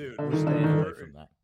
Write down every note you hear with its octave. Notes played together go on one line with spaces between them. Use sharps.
D3
D#3
D3
D#3